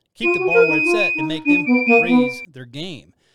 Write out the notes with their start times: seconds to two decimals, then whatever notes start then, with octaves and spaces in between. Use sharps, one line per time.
0.22 F4 D#7
0.39 F#4
0.49 A#4 D#7
0.68 D#4
0.84 F4
1.15 D#4
1.45 D4 D#7
1.66 B3 D7
1.86 A#3 D#7
2.07 B3 D7